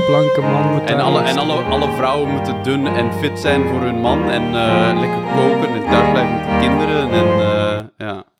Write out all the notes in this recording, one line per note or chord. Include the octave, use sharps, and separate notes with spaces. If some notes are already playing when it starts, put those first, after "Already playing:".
Already playing: C5
G#2 D#3 G#3 A#4
A#2 F3 A#3 G#4
G4
D#2 C#3 G#3
G2 D#3 G3 A#3 G4
G2 F3 G#3 A#4
A#4
F2 C#3 G3 G#4
F4
D#2 D#3 G3 A#3
G4
A#2 F3 G#3
G#4
C3 G3 A#3 A#4
D#2 D#3 G3 A#3 G#4
G4
D#2 D#3 G3 A#3 G4
G#4
G2 F3 G#3 C5